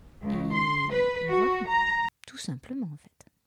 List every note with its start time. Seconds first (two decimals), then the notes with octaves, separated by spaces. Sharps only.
0.22 C#2
0.52 C6
0.91 B4
1.28 F#4
1.68 A#5